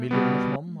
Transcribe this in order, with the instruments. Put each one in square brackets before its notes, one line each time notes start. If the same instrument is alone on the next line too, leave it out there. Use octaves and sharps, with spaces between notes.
[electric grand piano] B2 G3 B3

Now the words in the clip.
millionersmannen.